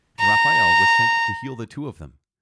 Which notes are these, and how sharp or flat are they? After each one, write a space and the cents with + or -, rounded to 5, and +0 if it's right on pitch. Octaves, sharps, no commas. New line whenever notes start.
A#5 -15